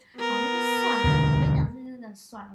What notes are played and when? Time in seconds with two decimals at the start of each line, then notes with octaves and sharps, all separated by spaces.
0.17 B3 A#4
1.04 E1 D2 D3